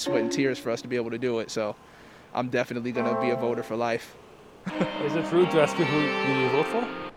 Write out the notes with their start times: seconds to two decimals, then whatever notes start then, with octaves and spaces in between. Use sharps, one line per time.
0.06 C#4 D4 F4 C#5
2.95 A3 C4
4.70 G2 C3 D#4 C5
5.36 A#3 C4 C#4
5.75 G4 A4
6.32 D#3 F3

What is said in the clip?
sweat, and tears for us to be able to do it. So, I'm definitely going to be a voter for life. Is it rude to ask you who did you vote for?